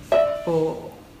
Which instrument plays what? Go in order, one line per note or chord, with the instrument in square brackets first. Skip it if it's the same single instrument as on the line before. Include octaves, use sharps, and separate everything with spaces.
[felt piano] D5 [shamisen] E5